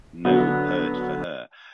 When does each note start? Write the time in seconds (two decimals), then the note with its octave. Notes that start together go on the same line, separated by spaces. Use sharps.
0.25 D3 F#3 B3 F#4